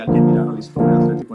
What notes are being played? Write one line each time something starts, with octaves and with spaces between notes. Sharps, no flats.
D3 F3 A#3
D3 F3 A#3